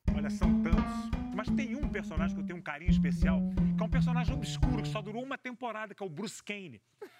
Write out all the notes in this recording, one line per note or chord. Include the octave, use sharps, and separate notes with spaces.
G#3
A3
A3
A#3
B3
A3
G#3
G3
F3
F#3
F3
E3
D3
D3